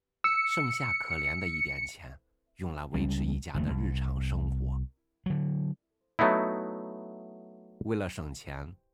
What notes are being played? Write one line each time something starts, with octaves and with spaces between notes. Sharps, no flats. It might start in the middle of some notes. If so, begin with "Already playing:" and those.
E6 C#7
C#2 G3 G#3 C#4
F#1 D#2 A3
C2
D3 F#3
F#3 A3 B3 D#4 E4